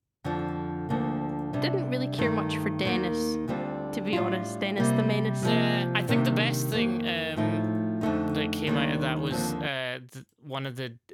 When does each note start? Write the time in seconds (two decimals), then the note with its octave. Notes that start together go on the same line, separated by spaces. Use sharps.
0.24 F2 D3 F3
0.89 D2 D3 F3 A#3
1.53 C3 G3 D4
2.19 G2 D#3 A3
2.83 D#2 D#3 A#3
3.48 D2 D3 G3 C4 F4
4.13 A2 G3 D4 F4
4.77 C3 G3 A#3
5.42 C3 F3 A#3
6.08 C3 D#3 G3 A#3 D4
6.73 F2 D#3 A#3
7.36 A2 F3 A3 D#4
8.01 F2 D3 A3 D#4
8.67 D#2 D#3 G3 D4
9.31 D#2 D3 F3 C4